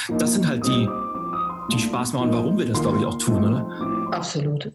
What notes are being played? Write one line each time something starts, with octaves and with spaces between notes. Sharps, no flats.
A#2 F3 A#3 D#4
A#2 G3 C4 D#4 D#6
D6
F3 C4 F4 D6
D#6
C6
A#2 A3 D4 F4
F3 A#3 D#4
D#3 A#3 F4 C6
F3 A3 C4 D#4
A2 F3 C4 D6
C6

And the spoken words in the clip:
das sind halt die, die Spaß machen, warum wir das, glaube ich, auch tun, oder? Absolut.